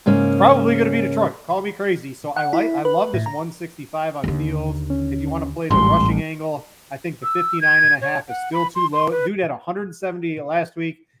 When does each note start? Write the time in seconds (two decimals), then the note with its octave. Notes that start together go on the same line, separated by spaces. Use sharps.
0.06 G#2 C#3 A#3 C#4
2.36 F#5
2.53 E4
2.85 B4
3.14 A2
3.26 A#5
4.24 D#2 D3
4.90 C#4
5.71 A1 D#2 G#2 G3 C6
7.23 E6
7.61 G#6
8.02 C#5
8.28 F#5
8.53 B5
8.75 C6
8.93 C6
9.11 B4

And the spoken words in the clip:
it's probably going to be Detroit. Call me crazy. So I like I love this 165 on Fields. If you want to play the rushing angle, I think the 59 and a half is still too low. Dude had 170 last week.